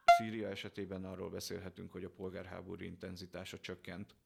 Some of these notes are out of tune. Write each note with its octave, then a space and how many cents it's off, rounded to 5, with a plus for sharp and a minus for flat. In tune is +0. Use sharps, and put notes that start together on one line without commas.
F5 -15